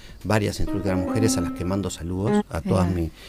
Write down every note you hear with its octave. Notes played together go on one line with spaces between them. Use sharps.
D#4
C#4
C4
G#3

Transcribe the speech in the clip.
varias instructoras mujeres a las que mando saludos, a todas